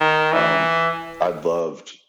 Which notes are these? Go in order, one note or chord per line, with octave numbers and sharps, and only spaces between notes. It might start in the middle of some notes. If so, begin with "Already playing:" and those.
Already playing: D#3
E3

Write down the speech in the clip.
Um, I'd loved